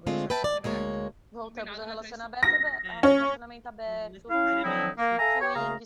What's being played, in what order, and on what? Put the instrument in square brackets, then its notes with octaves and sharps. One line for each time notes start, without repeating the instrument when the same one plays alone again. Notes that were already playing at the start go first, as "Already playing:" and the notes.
[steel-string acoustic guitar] D3 G#3 A3 C4 F4
B4 E5 G5 A5
D5
D2 G#3 A#3 C#5
[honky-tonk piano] A#6
C#4
[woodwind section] C#4 E4 F5
D3 F3 F#3 C4 D#4 E4
A#3
A4 E5 F5 G#5 A#5
G4 C#5
F#2 C#3 A3 G#4 F5 A#5